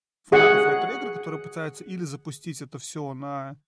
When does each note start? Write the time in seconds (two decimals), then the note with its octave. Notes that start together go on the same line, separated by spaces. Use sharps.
0.32 G#4 F#5